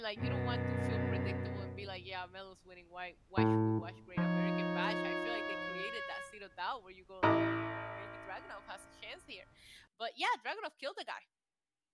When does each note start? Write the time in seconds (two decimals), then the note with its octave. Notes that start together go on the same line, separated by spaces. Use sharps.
0.18 F#2 B2
3.38 A2
4.17 F3 D#4 C#5
7.23 A1 E4 D#5 A#5 D6